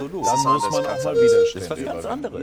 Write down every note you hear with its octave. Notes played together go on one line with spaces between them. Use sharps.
A5
A#5
C6
A#5
C5
A#4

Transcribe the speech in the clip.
Absolut. Dann muss man auch mal. Widerstände Das ist was ganz anderes.